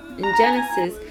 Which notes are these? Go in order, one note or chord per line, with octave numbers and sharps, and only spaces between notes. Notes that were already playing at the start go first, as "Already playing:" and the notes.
A#5
A#5
G#5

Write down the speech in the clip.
in Genesis